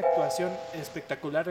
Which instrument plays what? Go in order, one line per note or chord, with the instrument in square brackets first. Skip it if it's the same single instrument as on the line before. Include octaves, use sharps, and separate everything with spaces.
[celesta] B4 C5 E5 F5 G5 G#5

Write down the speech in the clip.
actuación espectacular